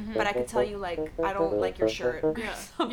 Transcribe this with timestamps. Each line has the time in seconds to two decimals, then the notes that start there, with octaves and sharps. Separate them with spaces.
0.15 A2
0.35 B2
0.56 B2
0.97 D#3
1.19 E3
1.39 E3
1.51 G#2
1.61 F#2
1.81 A2
2.03 B2
2.23 D#3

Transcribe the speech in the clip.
But I could tell you like, I don't like your shirt. or yeah. something.